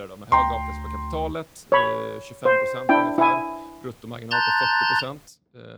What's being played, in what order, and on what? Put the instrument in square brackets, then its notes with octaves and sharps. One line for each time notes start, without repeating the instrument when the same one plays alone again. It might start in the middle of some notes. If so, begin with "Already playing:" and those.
[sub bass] D2 [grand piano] G5 A#5 C6
[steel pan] C#5 B5
C5
D4 E4 G5
E4 G#5
[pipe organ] A5 A#5 C6 F#6 G6 A6